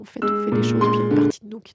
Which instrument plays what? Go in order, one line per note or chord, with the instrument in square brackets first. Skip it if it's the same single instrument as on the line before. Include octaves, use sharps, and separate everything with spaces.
[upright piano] G#3 E6
A#2
G#3 C6
D3